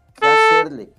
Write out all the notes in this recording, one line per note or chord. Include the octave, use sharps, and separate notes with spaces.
A4